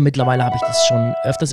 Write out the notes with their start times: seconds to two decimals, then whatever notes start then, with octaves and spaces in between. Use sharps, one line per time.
0.20 F#5
0.31 C#6
0.41 F#5
0.52 B5
0.62 E5